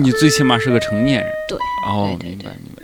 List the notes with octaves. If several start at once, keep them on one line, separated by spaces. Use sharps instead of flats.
A4
D#5
B5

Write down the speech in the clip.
你最起码是个成年人。对，哦，对对明白明白。